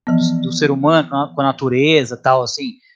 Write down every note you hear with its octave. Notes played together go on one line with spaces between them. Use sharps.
E3 F3 B3